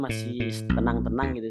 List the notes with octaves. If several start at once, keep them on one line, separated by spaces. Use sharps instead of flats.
A2
A2
B1
D#2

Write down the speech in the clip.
masih tenang-tenang gitu